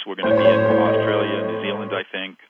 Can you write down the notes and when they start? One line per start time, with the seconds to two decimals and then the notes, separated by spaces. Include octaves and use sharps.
0.23 A2 C5
0.31 C#5
0.37 C5
0.45 A2 C#5
0.52 C5
0.66 C5
0.70 A2 C#5
0.86 D#5
0.94 A3